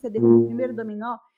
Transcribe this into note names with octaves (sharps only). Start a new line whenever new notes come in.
A#2